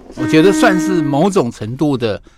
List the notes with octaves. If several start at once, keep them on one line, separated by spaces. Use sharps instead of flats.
D#4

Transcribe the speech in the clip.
我觉得算是某种程度的